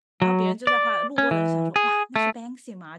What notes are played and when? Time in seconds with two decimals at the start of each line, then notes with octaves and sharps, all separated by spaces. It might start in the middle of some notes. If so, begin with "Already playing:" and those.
0.22 F#3
0.67 D5
1.18 C#4
1.31 E3
1.76 G#4
2.16 A3